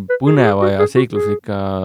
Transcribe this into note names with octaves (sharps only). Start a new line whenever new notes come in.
B4
G#4
F#4
G#4
F#4
G#4
F#4
G#4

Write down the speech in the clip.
põneva ja seikluslika